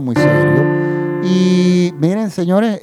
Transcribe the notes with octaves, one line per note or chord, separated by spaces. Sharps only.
D3 F3 D4